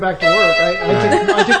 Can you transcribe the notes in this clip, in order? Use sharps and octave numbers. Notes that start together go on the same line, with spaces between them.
E5
G#4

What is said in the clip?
back to work. I, I took I took